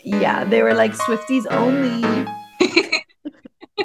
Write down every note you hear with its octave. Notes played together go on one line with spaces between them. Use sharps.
G#3 D4 B4
A2 E5 F#6
D#5 C6 C#6
C#3 F3 C4 A#4 C#5 E5
A2 F#3 G#3 B3 D#4 A4
G#5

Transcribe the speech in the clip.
Yeah, they were like Swifties only.